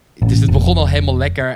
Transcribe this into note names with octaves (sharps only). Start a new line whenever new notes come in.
A1
F1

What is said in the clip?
dus het begon al helemaal lekker.